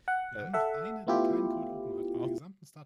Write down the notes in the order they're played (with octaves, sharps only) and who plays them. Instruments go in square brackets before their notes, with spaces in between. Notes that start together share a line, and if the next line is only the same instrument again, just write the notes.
[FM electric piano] F#5
A4 E5 F#5
A3 B3 E4 F4 G4